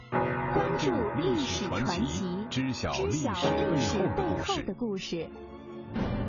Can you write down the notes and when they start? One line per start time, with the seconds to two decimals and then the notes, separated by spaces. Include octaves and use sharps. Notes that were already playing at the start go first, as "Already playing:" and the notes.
0.12 F#1 E2 B2
3.42 E2 D#3 G#3 C#4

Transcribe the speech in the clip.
关注历史传奇，知晓历史背后的故事。